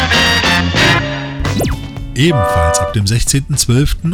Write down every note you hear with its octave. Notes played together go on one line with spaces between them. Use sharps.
C#3
B3 D5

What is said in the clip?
Ebenfalls ab dem 16.12.